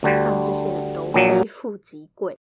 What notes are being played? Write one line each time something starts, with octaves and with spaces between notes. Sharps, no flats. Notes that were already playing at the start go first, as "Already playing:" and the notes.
D2 D3 G3
A#1 A#2 F#3